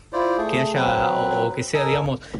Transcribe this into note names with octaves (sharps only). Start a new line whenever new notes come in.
E4 F4 C5 D5
A3 G#4
F#3 C4 B4
A4 A#4 D#5 G#5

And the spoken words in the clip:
que haya o, o que sea, digamos,